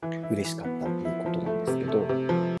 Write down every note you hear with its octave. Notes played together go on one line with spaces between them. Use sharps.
E3
E4
E3
B3
F3
E4
F3
A3
C3
A3
C3
F3